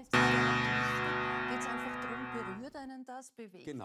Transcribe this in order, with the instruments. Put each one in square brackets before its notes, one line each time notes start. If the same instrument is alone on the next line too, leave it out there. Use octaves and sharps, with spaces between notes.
[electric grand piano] D2 B2